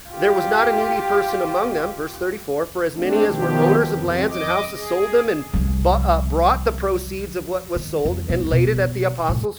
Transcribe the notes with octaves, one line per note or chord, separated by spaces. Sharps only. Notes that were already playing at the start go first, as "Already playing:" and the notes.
F4 G4
A3 C4 D4
B2 D#3 F3 G4
F2 C3
D#5 D6
G#4
C2 F3
D#3
F2
B1
B2
C2 A2